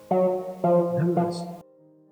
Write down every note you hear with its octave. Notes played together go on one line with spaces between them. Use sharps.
F#3
F3
F3